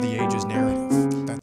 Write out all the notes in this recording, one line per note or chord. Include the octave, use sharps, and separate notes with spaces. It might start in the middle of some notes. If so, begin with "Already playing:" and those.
Already playing: B3
G3
C4
C#3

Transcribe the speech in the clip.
the age's narrative. That